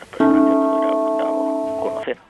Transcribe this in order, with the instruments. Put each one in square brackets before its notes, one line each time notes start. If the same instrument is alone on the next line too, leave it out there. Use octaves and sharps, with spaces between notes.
[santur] A3 [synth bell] C#4 D#4